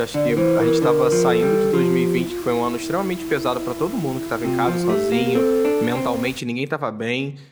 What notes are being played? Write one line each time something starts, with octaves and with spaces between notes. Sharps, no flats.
D3 D5
A#4
E3 C5
E3 A#4
D3 A#4
F3
A4
G3
F3 G4
E4
F4
E4
C3 F4
F3
A3 G4
A#3
G4
C4 A4
D4
C4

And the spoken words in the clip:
Acho que a gente estava saindo de 2020, que foi um ano extremamente pesado para todo mundo que estava em casa sozinho, mentalmente ninguém estava bem.